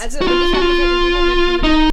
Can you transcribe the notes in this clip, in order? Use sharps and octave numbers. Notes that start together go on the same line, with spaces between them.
F#4
F4
F#4
F4
D#4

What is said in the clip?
Also, ist und ich habe mich halt in dem Moment, ich habe mir gedacht, oh